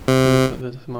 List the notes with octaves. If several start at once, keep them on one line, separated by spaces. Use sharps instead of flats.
C3